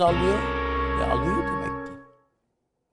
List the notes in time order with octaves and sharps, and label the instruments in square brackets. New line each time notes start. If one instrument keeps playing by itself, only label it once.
[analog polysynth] C2 C3 [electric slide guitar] C#4 A4 A#4 [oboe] C#5